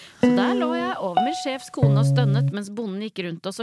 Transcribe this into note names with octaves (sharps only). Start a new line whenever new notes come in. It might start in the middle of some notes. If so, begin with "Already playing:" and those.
B3
F#5
C#3